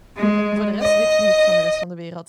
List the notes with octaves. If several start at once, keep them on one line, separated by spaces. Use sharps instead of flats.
G#3
D#5